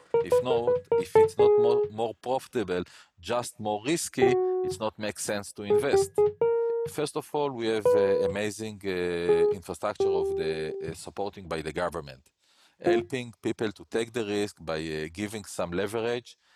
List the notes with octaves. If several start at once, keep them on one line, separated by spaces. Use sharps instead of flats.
A#4
B4
A#4
B4
A#4
A4
G#4
G4
F#4
G#4
G4
G#4
A#4
B4
G#4
G4
F4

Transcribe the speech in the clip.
If not, if it's not more, more profitable, just more risky, it's not make sense to invest. First of all, we have uh, amazing uh, infrastructure of the uh, supporting by the government, helping people to take the risk by uh, giving some leverage